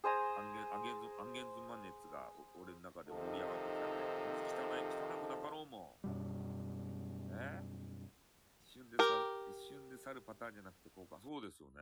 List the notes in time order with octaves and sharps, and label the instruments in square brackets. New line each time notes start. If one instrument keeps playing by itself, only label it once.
[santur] G#4 C5 G#5 A#5
[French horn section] C3 D#3 F3 D#4 A4
[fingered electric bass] F#2 B2 G3
[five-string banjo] G4 A#4